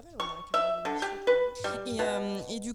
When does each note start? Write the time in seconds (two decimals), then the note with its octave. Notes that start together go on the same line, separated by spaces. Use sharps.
0.20 C#6
0.54 E5
0.85 D3
1.02 G4
1.27 B4
1.64 G3
1.99 B2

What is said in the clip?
va, on est un quart d'heure d'émission, tout va bien. Et, euh, et, du